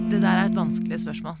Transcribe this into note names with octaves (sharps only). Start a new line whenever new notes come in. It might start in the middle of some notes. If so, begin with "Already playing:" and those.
Already playing: F3 A3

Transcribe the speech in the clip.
Det der er et vanskelig spørsmål.